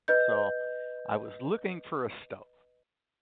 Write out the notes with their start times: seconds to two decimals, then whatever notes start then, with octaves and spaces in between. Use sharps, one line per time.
0.08 B4 D#5 G6